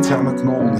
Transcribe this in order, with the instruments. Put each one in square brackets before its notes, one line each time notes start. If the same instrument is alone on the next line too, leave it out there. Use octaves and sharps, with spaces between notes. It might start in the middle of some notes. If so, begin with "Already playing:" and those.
Already playing: [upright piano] F#3 [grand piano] C#4
[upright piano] B3
C#3